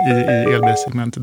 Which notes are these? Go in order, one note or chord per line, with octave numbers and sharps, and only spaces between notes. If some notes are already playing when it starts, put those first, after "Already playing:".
Already playing: F#5
B4
D5
G#4
F#5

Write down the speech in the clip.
i, i elbilssegmentet.